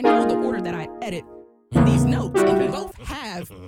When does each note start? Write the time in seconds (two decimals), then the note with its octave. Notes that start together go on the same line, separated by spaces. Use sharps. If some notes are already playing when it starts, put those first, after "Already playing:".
0.04 A#3 D#4 F4 G#4 A#4
1.75 D#2 A2 C#3 E3 A#3 B3
2.34 G3 E4 F#4 G4